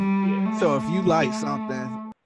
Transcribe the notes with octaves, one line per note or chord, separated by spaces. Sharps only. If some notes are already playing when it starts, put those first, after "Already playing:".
Already playing: G3
A3